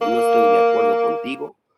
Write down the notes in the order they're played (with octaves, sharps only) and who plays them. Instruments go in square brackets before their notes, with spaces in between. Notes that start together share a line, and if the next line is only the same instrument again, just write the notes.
[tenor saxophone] A#3